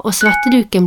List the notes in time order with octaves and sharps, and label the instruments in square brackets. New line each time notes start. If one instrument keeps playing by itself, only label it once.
[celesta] F#6
C#7
G#5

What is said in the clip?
og svetteduken